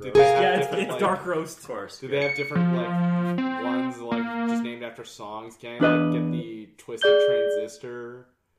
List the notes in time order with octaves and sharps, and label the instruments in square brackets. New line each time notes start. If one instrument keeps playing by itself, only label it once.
[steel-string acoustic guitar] G#4 A#4 F5
[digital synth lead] C#7
F3
C4
A#3
[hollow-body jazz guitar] E2 D4 B4 D#5
[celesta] G#4 D5 G6 G7